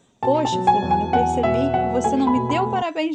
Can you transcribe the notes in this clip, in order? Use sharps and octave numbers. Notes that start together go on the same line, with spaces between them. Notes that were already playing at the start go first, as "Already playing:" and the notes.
B2 A5
A5
F#3
G#5
E2
G#5
E2 F#5
B2 E5
F#3 F#5
A3 G#5
B5
B2
B5
A3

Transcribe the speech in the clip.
Poxa, Fulano, eu percebi que você não me deu parabéns